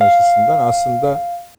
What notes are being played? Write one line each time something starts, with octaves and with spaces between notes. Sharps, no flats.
F5